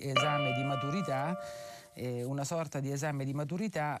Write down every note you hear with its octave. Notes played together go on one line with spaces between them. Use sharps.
D5 F5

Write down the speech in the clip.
esame di maturità eh, una sorta di esame di maturità.